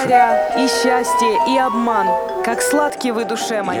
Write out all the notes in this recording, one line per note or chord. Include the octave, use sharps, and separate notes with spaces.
F#5
D#5
A#4
B5
A#5
C#6
A5
F#4
B4